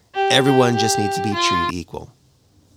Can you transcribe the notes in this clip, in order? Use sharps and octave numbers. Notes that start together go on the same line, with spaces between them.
G4
G4
G4
F4